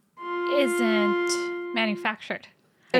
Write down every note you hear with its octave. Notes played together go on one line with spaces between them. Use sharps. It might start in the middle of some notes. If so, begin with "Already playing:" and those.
F4 C6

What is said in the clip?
isn't manufactured.